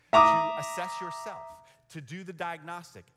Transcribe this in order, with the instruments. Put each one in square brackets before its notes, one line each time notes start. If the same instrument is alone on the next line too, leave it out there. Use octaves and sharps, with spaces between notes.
[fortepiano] E5 A#5 D6 D#6